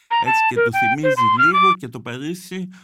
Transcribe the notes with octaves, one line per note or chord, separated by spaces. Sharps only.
A#5
A5
A#4
G5
C5
C6
F6
D6